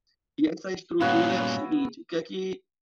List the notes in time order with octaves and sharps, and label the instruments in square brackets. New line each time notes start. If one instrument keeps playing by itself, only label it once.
[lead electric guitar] G2 A#2 [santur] B3 E4 F#4 [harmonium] C#4 [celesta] F5 F#6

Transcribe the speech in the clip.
e essa estrutura era o seguinte: o que é que,